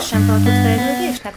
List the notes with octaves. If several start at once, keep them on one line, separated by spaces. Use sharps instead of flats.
G2
B3
B3